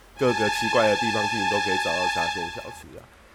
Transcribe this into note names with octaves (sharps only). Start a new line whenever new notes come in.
G#5 A5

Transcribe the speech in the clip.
各个奇怪的地方去，你都可以找到沙县小吃啊。